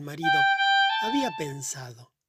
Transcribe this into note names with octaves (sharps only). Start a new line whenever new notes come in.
G5
G5
A5